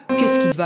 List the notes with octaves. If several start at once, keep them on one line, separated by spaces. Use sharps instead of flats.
C4